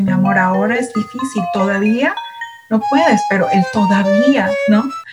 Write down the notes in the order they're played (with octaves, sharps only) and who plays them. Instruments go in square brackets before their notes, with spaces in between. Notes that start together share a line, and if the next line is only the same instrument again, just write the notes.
[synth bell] D3
F5
B4
A#4
D#6
C6
F5
C#5
G#6
D#7
A#5
A#6
[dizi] G#5
G5
C5
A#5
D5
C#5
E6
E6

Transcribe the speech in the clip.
mi amor, ahora es difícil, todavía no puedes, pero el todavía, ¿no?